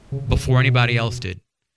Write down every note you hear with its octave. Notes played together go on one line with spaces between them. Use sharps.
C#3
C#3
B2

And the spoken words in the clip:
before anybody else did.